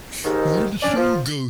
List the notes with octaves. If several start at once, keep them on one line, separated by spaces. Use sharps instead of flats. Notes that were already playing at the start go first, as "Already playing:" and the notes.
D#2 G#2 D#3
C#4 D4 D5
F3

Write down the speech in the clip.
Where'd the show go?